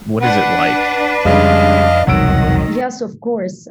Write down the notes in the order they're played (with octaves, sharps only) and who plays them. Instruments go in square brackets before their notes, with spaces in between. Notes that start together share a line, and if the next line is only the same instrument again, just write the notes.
[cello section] D4 B4 [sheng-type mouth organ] F#5
[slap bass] F2 [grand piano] C#3 G3 G#3 [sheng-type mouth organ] D#5 F5
[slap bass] E1 C2 F2 [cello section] D#3 [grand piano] F#3 E6 D7 [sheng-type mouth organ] F#5